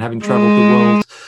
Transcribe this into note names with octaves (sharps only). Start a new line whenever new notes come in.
G#3